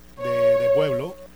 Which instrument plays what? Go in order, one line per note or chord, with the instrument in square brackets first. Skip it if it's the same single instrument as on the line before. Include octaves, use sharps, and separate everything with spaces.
[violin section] C#5